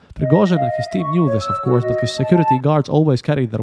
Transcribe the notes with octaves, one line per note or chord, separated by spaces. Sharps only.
D#5
F5
D#5
E5
C#6
C#5
E6
F#4
D#5
A5
A5